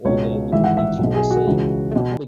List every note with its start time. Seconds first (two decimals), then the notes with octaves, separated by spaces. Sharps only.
0.05 C#2 B2 C#5
0.52 G#1 G#2 E3 E5
0.64 F#5
0.77 E5
0.99 B1 B2
1.14 G#4
1.30 F#4
1.47 C#2 C#3 E3
1.96 B2